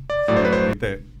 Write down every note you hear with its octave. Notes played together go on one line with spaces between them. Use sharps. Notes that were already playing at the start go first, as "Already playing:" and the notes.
D5
A2 F#3 A3 D5
C5
B4
C5